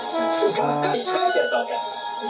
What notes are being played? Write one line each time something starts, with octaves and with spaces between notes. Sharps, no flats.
E4
D3
F#4
F#6